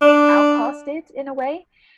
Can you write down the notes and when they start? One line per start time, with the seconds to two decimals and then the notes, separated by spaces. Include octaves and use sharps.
0.02 D4